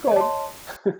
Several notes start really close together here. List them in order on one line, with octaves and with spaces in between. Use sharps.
D#5 C#5 A5 C6